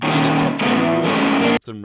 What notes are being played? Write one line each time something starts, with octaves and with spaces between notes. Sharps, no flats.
A#2 D#3 C#4
G#3 A3 B3 C#4
E2
E2 G#2 G#3 A3 C#4
A#3 D4